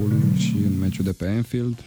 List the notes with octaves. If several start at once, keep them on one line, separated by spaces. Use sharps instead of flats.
B2
D3
F#3
C4
A3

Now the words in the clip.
și în meciul de pe Anfield.